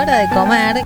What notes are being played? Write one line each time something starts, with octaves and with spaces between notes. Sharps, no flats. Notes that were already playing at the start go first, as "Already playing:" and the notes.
Already playing: F#3 G#5
G#5
B3 A5
G5
G#5